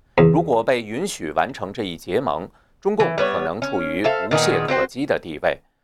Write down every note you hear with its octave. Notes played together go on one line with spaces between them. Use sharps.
E2
E3
G3 B3 C#5
C#4
A4 C5 E5 F5
A#2 D#3 B3 G#4
C4 F#4 C5 G5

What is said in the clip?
如果被允许完成这一结盟，中共可能处于无懈可击的地位，